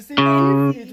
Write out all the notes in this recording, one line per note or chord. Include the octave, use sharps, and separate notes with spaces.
C#3